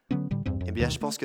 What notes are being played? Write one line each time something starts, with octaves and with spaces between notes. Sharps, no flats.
D3 F#3 B3 C#4
A2 D3 G3
E2 G2 C4
F2
D2 G2 B2 D#3
A3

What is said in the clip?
eh bien, je pense que